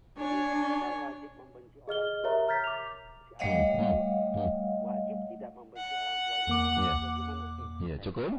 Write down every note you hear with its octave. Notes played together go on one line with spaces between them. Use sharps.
D4 C#5 G#5
G#4 D#5 F6 G7
G4 A#4 C#5 E5 A#5
A#5 F6 G6 A6 B6
D6 F7
G3 A3 C#5 D#5 F5 F#5
F#5
E2 A#3 D6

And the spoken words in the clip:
Jadi kita wajib membenci orang tua si Hmm. anaknya Hmm. itu. Wajib tidak membenci orang tuanya. Iya. Atau gimana? Iya, cukup?